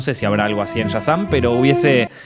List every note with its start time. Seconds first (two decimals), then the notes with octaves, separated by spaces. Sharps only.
0.21 G#2 D#3 G#3 C#4 E4
0.75 G2 E3 G3
1.29 F2 D3 G3 F4
1.83 D#3 G#3 B3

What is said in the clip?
sé si habrá algo así en Shazam, pero hubiese,